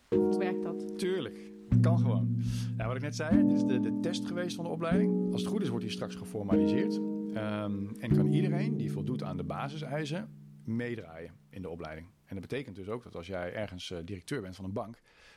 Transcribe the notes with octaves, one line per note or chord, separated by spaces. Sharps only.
G#3 D#4 F#4 A#4
A#2 F#3 B3
G#3 B3 D4
F#3 B3 D4 G#4
G#3 D#4 A#4
D3 G#3 D#4 F#4